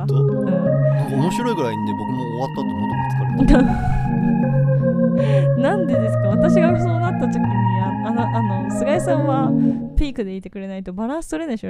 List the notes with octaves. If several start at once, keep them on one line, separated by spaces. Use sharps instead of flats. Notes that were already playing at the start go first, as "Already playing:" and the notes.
Already playing: C#3
G#4
G#3 C4 C5
C#5
C#3 D#5
G#5
G#3 C4
A#5
D#3
G#3 C4
D#3
G#3 C4
C3 G#5
G#5
D#3 F#3 A#3 G#5
G#5
C3 F#5
G#5
D#3 F#3 A#3
G#5
C#3 C5
F3 A#3 C5
C#3 C#5
F3 A#3
A#2 D#5
F3 A#3 D#5
A#2 F5
F3 A#3 G#5
A#2 A#5
G#3 C4 G#5
A#2 A#5
G#5
G#3 C4
D#5
C3 C#5
C#4
D#4
D#3 A#3
C#4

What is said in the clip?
本。当？うん。なんか面白いぐらいんで僕も終わった後喉が疲れてなんでですか？私がそうなった時にああのあの菅井さんはピークでいてくれないとバランス取れないでしょ？